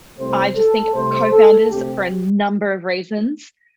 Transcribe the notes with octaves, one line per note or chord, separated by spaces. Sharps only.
C2 C3 A3 C4 C5
A4
C2 C3 A3 C4 C5
A4
D2 C3 A3 C4 G4